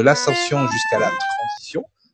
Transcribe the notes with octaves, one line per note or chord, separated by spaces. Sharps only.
B3
F4
E4
A5
C5
G5
G#5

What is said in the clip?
l'ascension jusqu'à la transition.